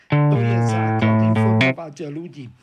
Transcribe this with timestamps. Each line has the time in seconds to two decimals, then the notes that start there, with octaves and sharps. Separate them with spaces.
0.12 D3
0.35 A#2
0.68 A2
1.02 A2
1.36 A2
1.61 C3